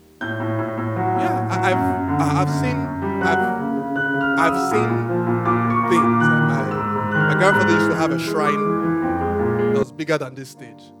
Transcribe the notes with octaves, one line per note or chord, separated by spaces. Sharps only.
A2 G6
A2
A2
A2
F#3
A2
A2
F#3
F#2
F#2
D3
D3
F#2
F#2
F#2
G3
F#3 F#6
A#3
C#3
C#3
C#3 F#6
C#3
F6
C#3 D#6
E6
F#3
A#2 D#6
A#2
F3
A#2
A#2 D6
A#2
C#6
A#3
D6
A#2
D#3 F#6
D#3
G#2
E6
G#2
G#2
D#3 F#6
F6
G3
F#6
G#2
E3 F6
E3
E3
G#3
G#3 D6
E3
E3
F2
G#3
A#2
G#3